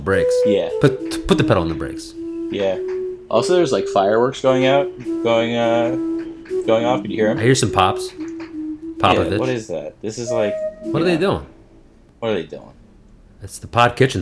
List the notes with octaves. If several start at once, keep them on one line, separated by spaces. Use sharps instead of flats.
B4
A4
G4
E4
D#4
E4
E4
F#4
G4
F#4
E4
E4
F#4
E4
D#4
E4
F#4
D#4
E4
D#4
E4
E4
E4
D#5
E4